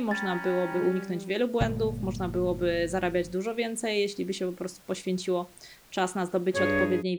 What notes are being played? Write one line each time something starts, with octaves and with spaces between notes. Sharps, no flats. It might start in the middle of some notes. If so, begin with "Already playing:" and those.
C#4 G5 A#5 B5 A6
G3
G1 A#2 G#3
G2 G#4 C#5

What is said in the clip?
można byłoby uniknąć wielu błędów, można byłoby zarabiać dużo więcej, jeśli by się po prostu poświęciło czas na zdobycie odpowiedniej